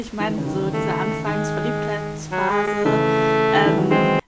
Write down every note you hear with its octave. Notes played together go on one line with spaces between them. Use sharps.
E3
D#3
C#3
D#3
A3
D#3 G#3
F#3
G#3
G#3
C#3 E3 A3
D#3
E3
F#3
E3 G#3 C4